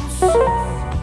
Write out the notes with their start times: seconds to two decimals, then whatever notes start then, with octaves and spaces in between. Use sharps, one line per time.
0.22 F#4
0.28 E5
0.35 A#4
0.41 C5
0.47 A#5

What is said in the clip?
il